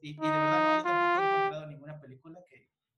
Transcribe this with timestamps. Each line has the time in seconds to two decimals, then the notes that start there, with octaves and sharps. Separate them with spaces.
0.20 D#4
0.85 F4
1.18 G4